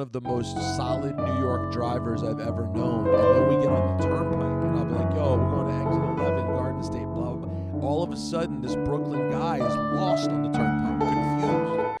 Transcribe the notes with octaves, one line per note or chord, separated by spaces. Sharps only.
F#1 G5
F#1 F#5
D3 E5
F#2 D5
F#1
F#1
D3
F#2
F#1
F#1 C5
D5
C5
D3
F#2
F#1 B4
F#1
E3
F#2
F#1
F#1
E3 A4
A4
F#2 B4
B4
F#1 A4
F#1
E3
F#2
D3
D2
D2
D3 B4
D3
B4
D2
D2 D5
D3
E5
D3
D2 F#5
D2
A4
D3
A4
A1 B4
B4
A4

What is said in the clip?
of the most solid New York drivers I've ever known. And then we get on the turnpike and I'll be like, yo, we're going to exit 11, Garden State, blah, blah, blah. All of a sudden, this Brooklyn guy is lost on the turnpike, confused,